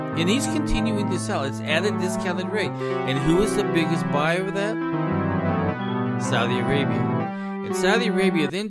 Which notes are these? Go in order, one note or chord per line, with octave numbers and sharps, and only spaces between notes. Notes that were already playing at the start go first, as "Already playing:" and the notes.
Already playing: C3 D#3 C4 D#4
A2 A3
A2 A3
F#3
G3
A2 A3
A2 A3
C3 C4
G4
F#3 F#4
G4
F#4
E3 E4
C4
D#3 D#4
F#3
G2 G3
F#2 F#3
B3
A2 A3
B2 B3
G3
A2 A3
B2 B3
B3
C3 C4
E4
F#4
E3 E4
G3 G4
G4
F#3 F#4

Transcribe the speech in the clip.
And he's continuing to sell. It's at a discounted rate. And who is the biggest buyer of that? Saudi Arabia. And Saudi Arabia then